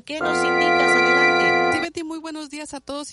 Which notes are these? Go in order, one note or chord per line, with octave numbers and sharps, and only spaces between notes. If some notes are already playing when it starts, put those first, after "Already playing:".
F2 B3 F4 F5 B6 D7
F5